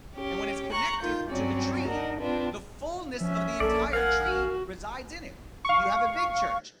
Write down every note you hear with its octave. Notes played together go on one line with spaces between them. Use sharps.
C#4 G4
A#5 C#6 F#6
D#3 F4 G6
G2 F#3 C4 C#4 D5
D4 D#4 A#4 F#5
C4 D4 F4 B4
F3 C#4 E5
A#1 A#3 A4 D5
A#4 F5 F#5 G#5
F#4
F5 C#6